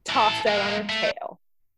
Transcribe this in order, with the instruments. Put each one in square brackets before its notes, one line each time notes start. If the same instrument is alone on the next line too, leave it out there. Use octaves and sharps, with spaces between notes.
[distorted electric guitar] E3 A4
G#3 A#3
A3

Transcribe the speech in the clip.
tossed out on her tail